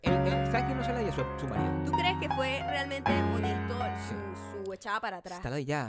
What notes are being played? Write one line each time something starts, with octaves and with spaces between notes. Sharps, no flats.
C#2 C#3 F#3 F5
F5
F#5
F5
C5
F2 D#3 F#3 F#5
A#5
G#5
F5
F#5
F#2 F3 G#3 G#5
F#5
F#5